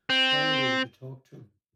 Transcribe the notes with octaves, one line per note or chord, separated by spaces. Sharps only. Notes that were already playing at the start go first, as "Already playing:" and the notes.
C4